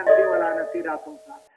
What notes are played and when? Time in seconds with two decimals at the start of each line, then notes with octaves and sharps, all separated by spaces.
0.07 A4 D5 D#5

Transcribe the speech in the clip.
أنت ولا نصيرا تمسا